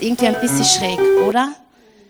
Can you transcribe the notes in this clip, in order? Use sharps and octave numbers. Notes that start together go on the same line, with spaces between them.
B3
A3
C#3
F#4
A#4
G4
B4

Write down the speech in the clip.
Irgendwie ein bisschen schräg, oder?